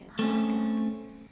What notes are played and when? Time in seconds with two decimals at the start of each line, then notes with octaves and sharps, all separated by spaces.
0.19 A3 C4 C#4